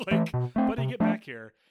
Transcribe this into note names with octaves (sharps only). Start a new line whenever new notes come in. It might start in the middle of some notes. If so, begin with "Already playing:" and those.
E3 A3
B2
A3 C4
C3
F3 A3 D4